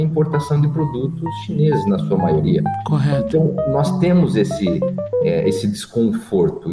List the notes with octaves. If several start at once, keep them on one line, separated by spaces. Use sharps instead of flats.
C3 E3
E2 B5
C3 E3
E2 A#5
C3 E3
G#2 A#5
D#3 G#3
G#2 A5
D#3 G#3
G#2 G#5
D#3 G#3
G#2 G5
D#3 G#3
D2 C#5
C#3 F#3
D2 D#5
C#3 F#3
D2
C#3 F#3
D2 E5
D5
C#3 F#3
C5
G#2 D5
B4
D#3 G3 A#4
G#2 A#4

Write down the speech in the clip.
importação de produtos chineses, na sua maioria. Correto. Então, nós temos esse, é, esse desconforto,